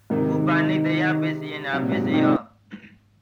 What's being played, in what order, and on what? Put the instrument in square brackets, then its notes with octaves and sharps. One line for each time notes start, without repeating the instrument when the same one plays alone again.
[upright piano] G#2 C3 [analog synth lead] D#3
[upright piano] C3 [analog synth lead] F#3
[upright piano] A#2
G#2 C3
[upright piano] C3 D#3 [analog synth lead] G#3